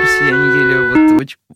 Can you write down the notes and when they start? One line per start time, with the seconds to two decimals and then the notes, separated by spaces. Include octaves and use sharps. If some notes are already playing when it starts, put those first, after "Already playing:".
Already playing: F#4 A4
0.32 B4
0.95 D#4